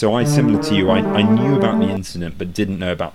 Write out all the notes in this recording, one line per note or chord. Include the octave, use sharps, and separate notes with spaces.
D3
D#3
A3
G3
A3
G3
G3
A3